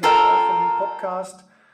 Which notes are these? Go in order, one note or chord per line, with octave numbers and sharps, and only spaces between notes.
F4 A4 A#4 G5